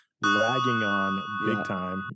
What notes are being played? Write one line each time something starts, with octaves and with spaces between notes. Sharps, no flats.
C#6 D#6 F#6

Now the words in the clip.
lagging on big Yeah. time.